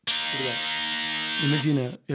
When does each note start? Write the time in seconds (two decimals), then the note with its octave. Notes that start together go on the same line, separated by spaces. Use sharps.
0.08 A#3 D#4